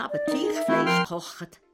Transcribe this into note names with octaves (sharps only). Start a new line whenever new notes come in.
D5
D#4 A#4
G#4
E5
A3 C4 E4 F4 G4
F3 A#4 G5 C6 F6